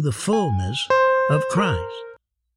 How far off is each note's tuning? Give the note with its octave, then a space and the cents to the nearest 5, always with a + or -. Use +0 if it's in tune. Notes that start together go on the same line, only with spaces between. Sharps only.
G#5 -30
C5 +0
A#4 -15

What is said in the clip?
the fullness of Christ.